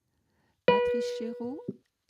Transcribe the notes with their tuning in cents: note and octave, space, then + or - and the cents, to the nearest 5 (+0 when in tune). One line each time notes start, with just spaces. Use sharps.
B4 -25